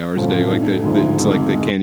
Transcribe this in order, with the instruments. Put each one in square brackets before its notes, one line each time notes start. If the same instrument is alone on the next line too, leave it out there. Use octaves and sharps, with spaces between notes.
[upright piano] F#1 F2 F3 A3 C#4 [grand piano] A2
[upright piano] B1 B2 A3 D4
[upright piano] D2 D3 F3 G#3 [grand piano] G#2
[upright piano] F#1 F2 D3
G#3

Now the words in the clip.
hours a day. Like they, they, it's like they can't